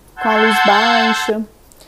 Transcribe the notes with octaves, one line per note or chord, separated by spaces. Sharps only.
F#5 A5 C6 E6 G6 G#6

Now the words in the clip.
com a luz baixa.